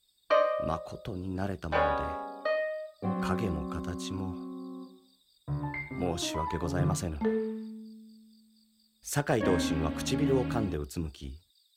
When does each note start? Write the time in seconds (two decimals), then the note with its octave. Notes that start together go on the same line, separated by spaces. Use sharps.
0.30 C5 D5 D#5
1.72 G3 G#3 B3 C#4
2.45 D#5
3.02 F#3 C4 D5
5.48 D2
5.63 A5
5.74 C7
5.91 C3
6.06 F4
6.22 D#4
6.34 B5
6.47 A5
6.61 C#3
6.79 D#2
7.21 A3 A4
9.41 D#2 C4 C#4 D#4 C#5